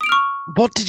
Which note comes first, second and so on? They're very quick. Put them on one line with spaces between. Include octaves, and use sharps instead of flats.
D#6 D7 F7 F6 C#6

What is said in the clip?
What did